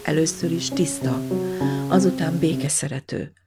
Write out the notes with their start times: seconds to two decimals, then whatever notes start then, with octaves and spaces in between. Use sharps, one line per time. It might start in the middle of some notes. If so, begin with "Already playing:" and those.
Already playing: G#4
0.11 F#3
0.41 C3
0.72 C#4
1.01 C3
1.31 F#3
1.61 C#3
1.91 C4
2.21 C#3
2.51 C3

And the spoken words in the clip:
először is tiszta, azután békeszerető,